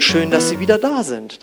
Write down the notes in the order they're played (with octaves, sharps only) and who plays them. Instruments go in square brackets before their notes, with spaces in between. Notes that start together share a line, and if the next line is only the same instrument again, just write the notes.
[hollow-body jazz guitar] F#2
E3 B3
F#2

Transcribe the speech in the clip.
Schön, dass sie wieder da sind.